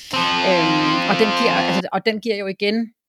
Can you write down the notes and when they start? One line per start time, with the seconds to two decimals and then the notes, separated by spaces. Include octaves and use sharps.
0.14 F3 C4